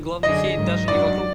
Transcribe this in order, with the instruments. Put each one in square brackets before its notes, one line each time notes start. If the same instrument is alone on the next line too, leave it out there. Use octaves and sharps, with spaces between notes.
[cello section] F#2 D3 F#3 D4 G#4 [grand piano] D#5
[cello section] G#2 D#3 F#3
[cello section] F#2 D#3 F#3 D4 F#4 [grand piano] D5